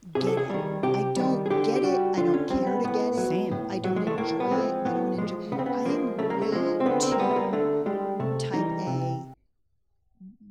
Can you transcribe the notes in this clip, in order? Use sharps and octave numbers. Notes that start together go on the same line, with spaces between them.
C3 G#4
A4
G#4
D#3 G3
C3 G4
D#3 G3
G#4
D3 G4
G4
G3 F#4
D3 F4
C#4
G3 C4
B3
A2 B3
F#3
A2
F#3
G#3
A3
A2 A#3
B3
F3 G#3 C4
A2 B3
F3 G#3
C#3 B3
C4
B3
F3 G#3 A#3
C#3 A3
A#3
A3
F3 G#3
C4
D3 B3
C4
A#3
G3 B3
A3
A#3
D3 A3
G3 G#3
C3 A3
E3 G3 D#4
C3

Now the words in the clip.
get it. I don't get it. I don't care to get it. Same. I don't enjoy it. I don't enjoy. I am way too type A.